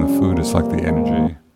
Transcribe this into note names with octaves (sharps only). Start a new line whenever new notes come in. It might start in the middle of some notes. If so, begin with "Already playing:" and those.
Already playing: F2 C3 G3 C#4
A#3
G#2 D#3 G#3 A#3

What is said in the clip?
the food, it's like the energy